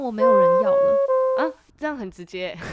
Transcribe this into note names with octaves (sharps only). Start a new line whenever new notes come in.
C5
C#5
C5